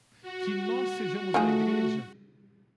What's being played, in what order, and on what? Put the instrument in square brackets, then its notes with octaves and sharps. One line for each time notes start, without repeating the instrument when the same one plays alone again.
[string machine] F#4
[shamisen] F3 D#4 G#4 [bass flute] A3